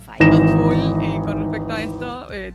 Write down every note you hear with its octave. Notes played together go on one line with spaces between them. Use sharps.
G#1 E3 D#4 A#6 E7